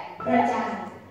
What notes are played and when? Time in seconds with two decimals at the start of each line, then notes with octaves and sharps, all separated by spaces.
0.20 E6
0.26 E5
0.33 F5
0.39 G#5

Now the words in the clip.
พระเจ้า